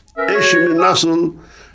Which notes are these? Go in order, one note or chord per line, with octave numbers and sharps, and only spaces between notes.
C#4 A#4 B4 E5
F#4 C#5
G#5 C#6 D#6 E6